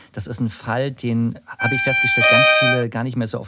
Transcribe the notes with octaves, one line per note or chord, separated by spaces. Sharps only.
G5
D#5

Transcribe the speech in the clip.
Das ist ein Fall, den habe ich festgestellt, ganz viele gar nicht mehr so auf